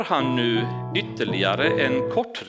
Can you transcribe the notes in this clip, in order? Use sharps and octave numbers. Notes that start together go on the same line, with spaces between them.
B2 E4
B1 F#4
A2
B1
A4
A2 B4
B4